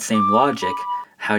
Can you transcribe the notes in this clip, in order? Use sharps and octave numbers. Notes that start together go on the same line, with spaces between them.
D6
B5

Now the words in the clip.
same logic, how